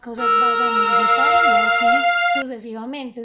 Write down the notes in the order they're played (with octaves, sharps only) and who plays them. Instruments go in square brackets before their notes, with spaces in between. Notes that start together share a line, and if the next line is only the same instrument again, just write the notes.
[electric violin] A#4 E6
[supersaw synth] F5